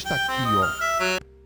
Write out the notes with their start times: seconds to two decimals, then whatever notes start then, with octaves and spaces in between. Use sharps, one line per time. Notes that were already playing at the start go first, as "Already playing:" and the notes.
0.05 G5
0.28 C4
0.45 D#5
0.62 F6
0.81 E5
1.00 F#3